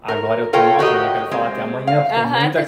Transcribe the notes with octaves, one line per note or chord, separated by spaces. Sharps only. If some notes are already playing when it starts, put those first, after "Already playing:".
A#4
F4 A4 A#4 C5 C#5 G5
F#4 G4 A#4 D#5
G#3 C4
F5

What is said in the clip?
Agora eu tô, nossa, mas eu quero falar até amanhã, porque Aham, tem muita tá